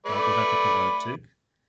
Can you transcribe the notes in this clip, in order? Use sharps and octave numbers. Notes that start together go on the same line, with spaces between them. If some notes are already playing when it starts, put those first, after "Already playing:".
A3 B4 D5